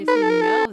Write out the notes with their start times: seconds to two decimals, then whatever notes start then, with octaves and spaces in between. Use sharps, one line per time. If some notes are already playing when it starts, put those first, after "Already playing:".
Already playing: D#4
0.08 B4
0.16 A#4
0.23 A4
0.30 A#4
0.42 A4